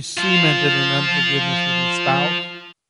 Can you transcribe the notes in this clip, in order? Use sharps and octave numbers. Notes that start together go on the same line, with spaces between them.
F3 F4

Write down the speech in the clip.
cemented in unforgiveness with your spouse,